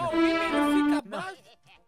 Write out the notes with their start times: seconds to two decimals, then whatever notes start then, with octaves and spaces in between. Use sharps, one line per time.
0.11 E4
0.52 D4